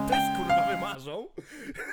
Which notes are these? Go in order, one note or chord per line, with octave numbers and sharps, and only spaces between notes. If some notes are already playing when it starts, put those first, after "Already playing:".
Already playing: C#3 G#3
G5
F5